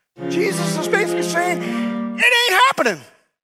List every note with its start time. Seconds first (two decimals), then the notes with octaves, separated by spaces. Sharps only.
0.18 C#3 F3
0.47 E3 G3
0.76 F3 G#3
1.05 F3 G#3
1.34 F3 G#3
1.63 G3 A#3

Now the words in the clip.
Jesus is basically saying it ain't happening.